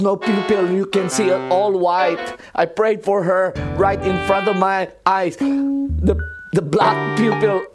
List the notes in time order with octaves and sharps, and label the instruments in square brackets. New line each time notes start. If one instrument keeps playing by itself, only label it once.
[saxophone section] G#3 A3 F4 F#4
G3 B3 C4 D4 F#4 A4
C3
D3 G#3 C#4 D4
A3 B3 C4 F4 F#4
[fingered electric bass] F1 D2 [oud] D3 E3 B3
[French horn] G4
[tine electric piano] C#4
D#2
F#6
[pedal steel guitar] D3 [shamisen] F#3 E4 [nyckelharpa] G4 A#4
[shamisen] G#5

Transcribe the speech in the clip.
no pupil. You can see it all white. I prayed for her right in front of my eyes. The the black pupil